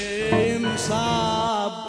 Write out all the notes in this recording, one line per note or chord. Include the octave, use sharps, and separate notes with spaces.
D2 D#3
A2 G3 D#4 F4
G1 A#2 C#3 A#3 B5 F#6
G#1 A#2 D#3
E2 F4 D#7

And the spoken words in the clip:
مصاب